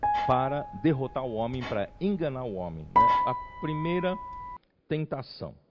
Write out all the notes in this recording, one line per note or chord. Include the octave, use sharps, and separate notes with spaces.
G#5
B5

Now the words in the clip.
para derrotar o homem, para enganar o homem. Né? A primeira tentação.